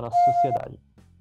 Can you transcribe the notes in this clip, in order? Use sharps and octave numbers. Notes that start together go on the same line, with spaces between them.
F5